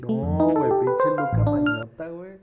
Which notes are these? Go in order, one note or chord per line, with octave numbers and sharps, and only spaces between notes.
A3
F2
D#4
A4
G4
B4
C5
F5
A1
D4
F6